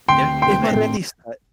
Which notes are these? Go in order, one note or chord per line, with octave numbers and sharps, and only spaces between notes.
D2 D3 A3 C4 G5 C6
G5 C6
A2 A3 C4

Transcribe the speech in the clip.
El tema es que no Es más realista.